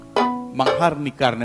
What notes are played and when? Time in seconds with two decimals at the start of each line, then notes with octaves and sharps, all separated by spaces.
0.16 B3 B4
0.66 A4 C5 D5